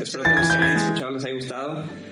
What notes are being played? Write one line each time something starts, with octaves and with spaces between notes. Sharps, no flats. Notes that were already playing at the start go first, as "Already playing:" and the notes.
E3 A6
G#6
E3
G6
E3 G#6
G#3